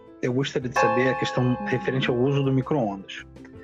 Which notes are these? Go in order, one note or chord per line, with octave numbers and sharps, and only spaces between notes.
C5 G#5 A5 C#6